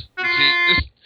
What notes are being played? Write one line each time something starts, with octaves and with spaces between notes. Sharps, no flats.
F#4
F4